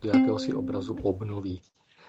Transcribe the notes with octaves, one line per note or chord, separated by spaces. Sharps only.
C4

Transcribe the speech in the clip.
do jakéhosi obrazu obnoví.